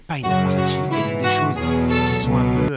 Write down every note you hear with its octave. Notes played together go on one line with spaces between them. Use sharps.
F#2 C#3 F#3 F#4
F#4
G#2 E3 E4
F#4
E2 B2 F#3 G#4
A4
C#2 B2 F#3